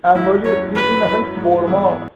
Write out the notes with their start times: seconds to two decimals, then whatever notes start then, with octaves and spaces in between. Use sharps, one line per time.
0.15 G#1 E4
0.45 F#2 F#3 E4 C#5
0.75 G#1 B4
1.06 F#2 F#3 E4
1.37 G#2
1.66 E3 B3 E4 G#4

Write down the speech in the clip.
امواج این, این مثلا فرما